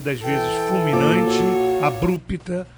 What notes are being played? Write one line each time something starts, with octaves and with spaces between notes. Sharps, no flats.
E3 A4 G5
A#2 F3 D6
F#4 C#5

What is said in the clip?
das vezes fulminante, abrupta,